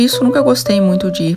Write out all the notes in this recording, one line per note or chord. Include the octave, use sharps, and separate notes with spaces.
B2 B4
C5
B4
B2 D5
E2 D5
C4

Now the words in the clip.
isso nunca gostei muito de ir